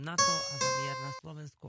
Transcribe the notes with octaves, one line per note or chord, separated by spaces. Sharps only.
C#5
C5